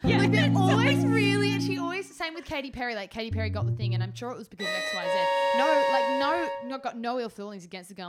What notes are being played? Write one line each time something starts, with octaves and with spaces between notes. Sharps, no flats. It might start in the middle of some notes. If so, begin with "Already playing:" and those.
A#2 F3 C4 C#4
F#2
A#2
A#2
D#5 B6
C#5 A#5